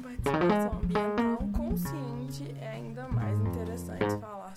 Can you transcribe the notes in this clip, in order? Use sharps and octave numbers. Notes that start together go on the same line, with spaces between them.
A#2
C#3
D#3
F3
G#3
F3
F3
G#3
A#3
G#3
A#3
F3
C#3
A#2
G#2
F2
G#2